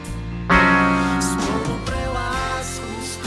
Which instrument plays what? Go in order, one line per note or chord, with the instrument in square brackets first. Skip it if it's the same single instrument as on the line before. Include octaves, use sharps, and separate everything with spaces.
[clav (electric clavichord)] F3 F#3 C#4 F#4 C5 D#5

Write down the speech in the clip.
Spolu pre lásku